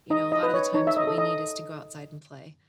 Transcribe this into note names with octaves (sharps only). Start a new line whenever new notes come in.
D#4 D#5
D#5
B4
C#5
D#4 C#5
E5
D#5
A4
D#5